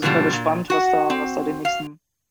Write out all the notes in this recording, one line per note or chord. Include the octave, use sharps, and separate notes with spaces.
G#2 B2 D3 E3 F3 G3
A#2
F#4 F#5
C4
F5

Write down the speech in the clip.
super gespannt, was da, was da die nächsten